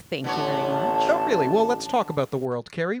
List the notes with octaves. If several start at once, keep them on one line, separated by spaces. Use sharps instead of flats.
A1 D3 B3 C#5 A5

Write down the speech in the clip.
Thank you very much. Oh, really? Well, let's talk about the world, Carrie.